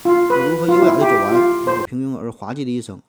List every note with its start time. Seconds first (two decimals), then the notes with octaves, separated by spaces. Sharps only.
0.05 F4
0.30 B4
0.68 F4
0.82 E4
1.01 G4
1.31 F4
1.67 C5